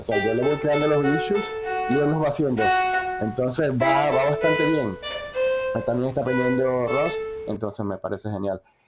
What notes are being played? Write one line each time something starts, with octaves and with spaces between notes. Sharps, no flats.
G4
A4
A4
F#4
A4
F#4
F#4
E4
A4
B4
D5
C5
B4
A4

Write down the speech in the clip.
O sea, yo le voy creando los issues y él los va haciendo. Entonces va, va bastante bien. También está aprendiendo Rust, entonces me parece genial.